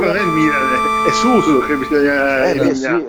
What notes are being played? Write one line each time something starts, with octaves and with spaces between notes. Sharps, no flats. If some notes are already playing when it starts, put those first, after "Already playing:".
A3 D6